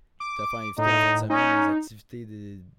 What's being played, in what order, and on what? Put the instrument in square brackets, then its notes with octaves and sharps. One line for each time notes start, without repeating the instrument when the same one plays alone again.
[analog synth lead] D6
[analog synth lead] A2 [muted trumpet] D#4
[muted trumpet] C#4 [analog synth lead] D#4